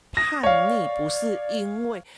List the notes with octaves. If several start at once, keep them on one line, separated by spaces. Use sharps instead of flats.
D#6 A#6
C#5 D5 F5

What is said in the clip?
叛逆不是因为